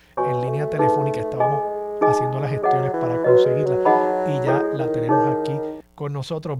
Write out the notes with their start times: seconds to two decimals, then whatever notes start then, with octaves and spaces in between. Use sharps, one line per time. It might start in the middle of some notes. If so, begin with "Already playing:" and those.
0.17 B2 F#4 C#5 G#5 C#6
0.48 A3
0.78 D#4 G#4 B4
1.40 G#3 G#4 D#5 G#5
1.50 A3
1.59 G#3
2.01 D#4 G#4 D#5 G#5
2.63 F#3 G#4 D#5 F#5
2.94 E3
3.24 F#3 F#4 B4 D#5
3.45 G#3
3.66 F#3
3.85 D#4 G#4 D#5 F#5 B5
4.47 G#3 E4 A4 C#5
4.78 D#3
5.09 D#3 D#4 G#4 C#5